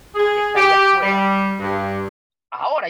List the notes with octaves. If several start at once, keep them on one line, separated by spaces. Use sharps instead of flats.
G#4
G4
G3
G2